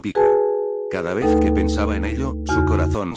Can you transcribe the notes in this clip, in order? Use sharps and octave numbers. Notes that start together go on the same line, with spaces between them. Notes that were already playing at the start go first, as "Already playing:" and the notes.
F#4 G#4 B4 G#5 A5
D2 A3 D#4 A4 B4 G5
E2 C#3 D#4 F#4 F6